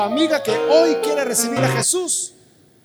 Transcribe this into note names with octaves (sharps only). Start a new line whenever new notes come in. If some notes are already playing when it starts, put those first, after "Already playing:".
Already playing: A2 A3
D#5
C#5
F#3 C4 D#4 A#4
A4
A#3
C3 F#3 A#3 C4 D#4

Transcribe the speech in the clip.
amiga que hoy quiere recibir a Jesús?